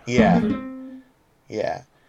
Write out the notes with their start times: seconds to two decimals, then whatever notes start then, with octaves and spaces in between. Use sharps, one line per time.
0.18 A3
0.26 F3
0.34 A#3
0.42 G#3
0.50 C4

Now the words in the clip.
Yeah. it. Yeah,